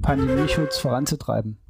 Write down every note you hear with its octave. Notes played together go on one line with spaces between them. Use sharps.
G#4
A4
C5
F#4
C5